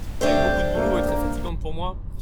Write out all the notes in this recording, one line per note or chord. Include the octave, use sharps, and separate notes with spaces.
G3 A3 C4 D4 G4 C5
A3
A#3
A#3